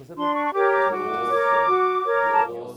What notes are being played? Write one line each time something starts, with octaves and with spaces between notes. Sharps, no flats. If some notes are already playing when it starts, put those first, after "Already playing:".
D4 C6
C#6
C#6
G4 A#4 C#5 D6
D6
F#4 D6
A#4 C#5
F#4
A#4 C#5
A5